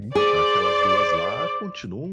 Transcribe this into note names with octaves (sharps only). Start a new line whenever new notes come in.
G#4 C5 D5 D6